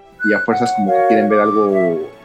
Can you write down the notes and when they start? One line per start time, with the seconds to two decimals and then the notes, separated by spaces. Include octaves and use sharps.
0.20 F#6
0.49 F#5
0.86 F#4 A#4 C#5 F5
1.28 D6
1.71 E5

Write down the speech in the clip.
y a fuerzas como que quieren ver algo